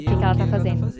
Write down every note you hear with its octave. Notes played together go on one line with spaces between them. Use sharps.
D#2 A#2